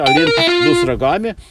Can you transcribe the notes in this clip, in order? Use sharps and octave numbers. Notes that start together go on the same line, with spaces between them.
G5
B4
A#4
E4
F4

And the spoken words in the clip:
Олень был с рогами.